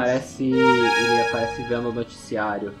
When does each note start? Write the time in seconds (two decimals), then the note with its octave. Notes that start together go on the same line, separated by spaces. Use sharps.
0.51 A#4
0.79 G#5